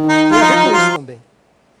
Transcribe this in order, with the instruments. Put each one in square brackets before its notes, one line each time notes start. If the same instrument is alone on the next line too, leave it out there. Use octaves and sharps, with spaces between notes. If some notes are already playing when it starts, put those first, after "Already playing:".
Already playing: [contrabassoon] D#3
[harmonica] D#4
F4
[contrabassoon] F3 [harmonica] D#4
[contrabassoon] F3 [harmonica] D#4
[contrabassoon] F#3
[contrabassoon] F3 [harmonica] F4